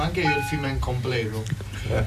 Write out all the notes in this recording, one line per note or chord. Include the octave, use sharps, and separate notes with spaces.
G#5 F#6 D#7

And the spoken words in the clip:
anche io il film è incompleto.